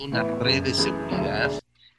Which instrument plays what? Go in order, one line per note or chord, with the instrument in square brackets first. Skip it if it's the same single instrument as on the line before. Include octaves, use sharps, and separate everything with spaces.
[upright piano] A2 E3 B3 E4
F#1 F#2 C#3
F#2 E3 A3 E4 G#4
E1 D2 D3 F#3
G#3 D4